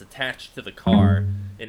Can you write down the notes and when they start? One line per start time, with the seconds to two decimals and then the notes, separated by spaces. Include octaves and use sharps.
0.87 F#2
0.93 G#3
0.99 G2